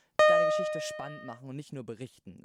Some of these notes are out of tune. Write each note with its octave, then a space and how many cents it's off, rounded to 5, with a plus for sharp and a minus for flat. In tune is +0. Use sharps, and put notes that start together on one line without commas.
D#5 -30